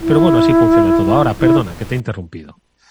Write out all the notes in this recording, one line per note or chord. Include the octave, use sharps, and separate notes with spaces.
E4
E4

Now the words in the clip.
Pero bueno, así funciona todo. Ahora, perdona, que te he interrumpido.